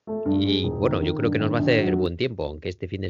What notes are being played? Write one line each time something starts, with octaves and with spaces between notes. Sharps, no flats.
A3
G2
G#3
E1
D#3
D#3
G2
D#3
A#1
F#3